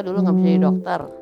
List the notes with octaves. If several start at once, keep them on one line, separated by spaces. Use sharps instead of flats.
F#3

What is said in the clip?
dulu nggak bisa jadi dokter,